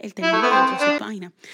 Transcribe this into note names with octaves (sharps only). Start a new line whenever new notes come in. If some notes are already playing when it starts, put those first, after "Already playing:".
E4
A3
B3
C4
D4